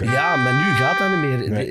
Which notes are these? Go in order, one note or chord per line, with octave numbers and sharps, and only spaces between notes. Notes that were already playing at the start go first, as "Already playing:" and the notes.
G4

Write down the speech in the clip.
Hè? Ja, maar nu gaat dat niet meer.